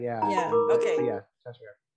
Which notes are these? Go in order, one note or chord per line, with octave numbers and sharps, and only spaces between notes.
D#4 A#5
B4 B5
A#4 D6
A#4
G#4
D4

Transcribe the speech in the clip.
Yeah, Yeah, And okay. but yeah, Tasha.